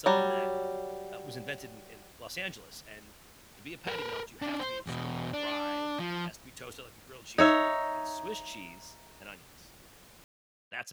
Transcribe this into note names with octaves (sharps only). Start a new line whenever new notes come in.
F#3 G3
A#4 B4
C#4 D4
C5
E2 B2
D4
F3
D#4 C#5 E5